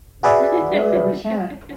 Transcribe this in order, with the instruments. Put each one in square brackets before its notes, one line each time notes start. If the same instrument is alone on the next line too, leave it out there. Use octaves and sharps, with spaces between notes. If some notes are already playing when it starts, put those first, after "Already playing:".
[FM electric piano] F#4 G#4 B4 D5 E5